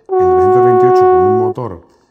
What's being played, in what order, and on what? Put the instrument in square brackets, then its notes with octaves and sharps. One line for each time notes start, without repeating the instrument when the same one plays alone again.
[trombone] F#4